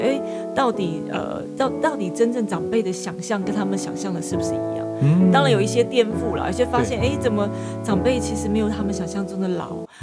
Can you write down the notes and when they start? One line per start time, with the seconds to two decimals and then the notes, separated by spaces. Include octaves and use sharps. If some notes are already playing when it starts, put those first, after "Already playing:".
Already playing: F#3 A3 E4 G#4
0.73 D3 G#3 B3
1.64 E3 A3 D4 A4 C#5
2.52 F#3 B3 F#4
3.41 C#3 F#3 B3 D4 F#4
4.31 A2 E3 A3 E4
5.21 F#3 A3 C#4
6.10 E2 C#3 E3
7.00 A2 F#3 C#4
7.90 E2 D3 G#3 B3
8.79 F#3 B3 E4 G#4
9.69 E3 A3